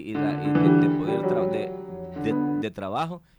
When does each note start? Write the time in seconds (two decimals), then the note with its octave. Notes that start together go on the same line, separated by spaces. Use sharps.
0.15 D3
0.30 D3
0.45 D3
0.55 E3
0.66 G3
1.08 G3
1.23 F#3
1.38 F#3
2.16 D3
2.31 B3